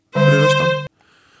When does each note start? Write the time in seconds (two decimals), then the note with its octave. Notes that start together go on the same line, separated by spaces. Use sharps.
0.15 D3 G3 C5